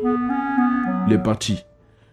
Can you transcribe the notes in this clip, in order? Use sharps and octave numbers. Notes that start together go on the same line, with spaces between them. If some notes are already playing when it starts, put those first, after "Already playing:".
B3
C#4
B3
F#3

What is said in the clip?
Il est parti.